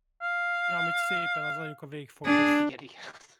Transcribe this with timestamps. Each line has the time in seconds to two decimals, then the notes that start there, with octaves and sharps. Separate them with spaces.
0.22 F5
2.26 D4 G#4